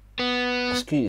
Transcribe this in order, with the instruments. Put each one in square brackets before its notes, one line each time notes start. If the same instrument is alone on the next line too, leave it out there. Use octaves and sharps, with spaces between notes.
[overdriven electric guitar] B3